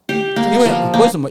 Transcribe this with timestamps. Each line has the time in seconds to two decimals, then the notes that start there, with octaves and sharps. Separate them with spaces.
0.09 G4
0.36 A#3
0.66 F3
0.94 A#3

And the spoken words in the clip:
嗯，因为为什么？